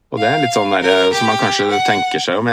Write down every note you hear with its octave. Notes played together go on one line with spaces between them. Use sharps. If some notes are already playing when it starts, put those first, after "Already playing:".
F5
A#4
G4
F#5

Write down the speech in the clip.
Og det er litt sånn der, som man kanskje tenker seg om.